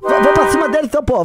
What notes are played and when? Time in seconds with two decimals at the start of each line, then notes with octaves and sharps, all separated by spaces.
0.03 D#4 G4 B4 C6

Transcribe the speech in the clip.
V- Vamos pra cima dele então, pô.